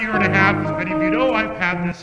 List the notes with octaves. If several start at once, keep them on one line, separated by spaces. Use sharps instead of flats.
G#2 D#3 F#4
F4
D#4
D#4
F3